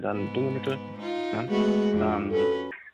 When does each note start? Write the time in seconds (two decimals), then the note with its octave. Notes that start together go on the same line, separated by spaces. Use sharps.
0.11 G#2 B3
0.98 D#4 F4
1.50 G#3 A3 B3 F#4
1.91 F2 D4
2.31 C#4 F#4 A4 B4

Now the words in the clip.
dann Düngemittel. Ne? Ähm,